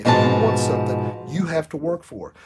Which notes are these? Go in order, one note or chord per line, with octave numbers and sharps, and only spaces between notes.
G#2 B2 F3 G#3 A5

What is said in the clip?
If you want something, you have to work for it.